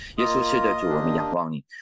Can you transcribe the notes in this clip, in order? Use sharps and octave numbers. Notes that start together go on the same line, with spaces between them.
A#3 F4 D#5 D#6
A#3 D4 G4